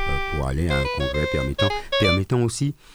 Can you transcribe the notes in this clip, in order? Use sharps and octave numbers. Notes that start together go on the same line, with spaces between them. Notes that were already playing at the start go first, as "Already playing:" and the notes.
Already playing: G4
C5
B4
C#5
C5
C#5
G#4
C#5
D5